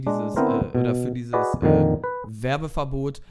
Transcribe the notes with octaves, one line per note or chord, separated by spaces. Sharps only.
G#3 D4
D3 B3 C4 E4 A#4 C5
B2
F#4 G#4 B4 D5 D#5 F#5
F2 A#2 D3 D#3
B4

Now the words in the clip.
dieses, äh, oder für dieses äh, Werbeverbot,